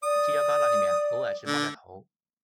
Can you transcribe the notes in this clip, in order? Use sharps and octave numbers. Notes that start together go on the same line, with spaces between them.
D5 D#6
D3